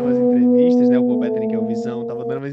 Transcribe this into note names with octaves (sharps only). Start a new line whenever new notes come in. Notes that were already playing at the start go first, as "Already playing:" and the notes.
Already playing: B3
B3
A3
A#3